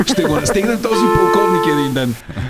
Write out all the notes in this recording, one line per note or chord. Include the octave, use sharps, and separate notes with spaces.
D5
F4 A4